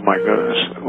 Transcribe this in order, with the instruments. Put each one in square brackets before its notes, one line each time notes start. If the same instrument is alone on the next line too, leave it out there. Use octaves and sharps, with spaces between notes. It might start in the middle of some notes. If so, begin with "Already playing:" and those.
[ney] A#4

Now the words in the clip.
my goodness,